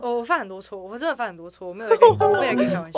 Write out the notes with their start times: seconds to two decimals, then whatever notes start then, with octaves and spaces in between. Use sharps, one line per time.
2.09 G#2
2.20 G#4 D5 G5
2.34 B4 F#6
2.49 B3 F#4
2.68 F3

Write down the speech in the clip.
哦我犯很多错，我真的犯很多错，我没有在跟你，我没有在跟你开玩笑。